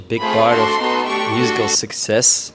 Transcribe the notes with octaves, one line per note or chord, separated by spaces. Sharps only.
A3 C4 F4 G#4 B5
D4 F#4 A4 C6
B3 D#4 F#4 A4
A3 D4 G4 C#6
D4 F#4 A4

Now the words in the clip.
big part of musical success?